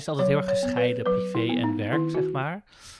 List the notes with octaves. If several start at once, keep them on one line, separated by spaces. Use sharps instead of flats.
F#3 C#5
C#5
B3
B4
F#3 B4
E4
B3
D#4
D#3 E4
F#4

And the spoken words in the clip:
het altijd heel erg gescheiden, privé en werk, zeg maar.